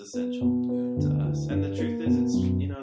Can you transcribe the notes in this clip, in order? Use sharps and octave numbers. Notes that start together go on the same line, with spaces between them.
B3
B2
B3
D2
E3
G2
A#3
B2
F#2